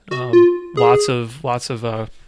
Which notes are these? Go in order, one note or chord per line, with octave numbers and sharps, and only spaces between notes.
F#4
F4
G#4